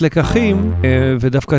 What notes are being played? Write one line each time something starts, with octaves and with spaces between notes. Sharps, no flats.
F2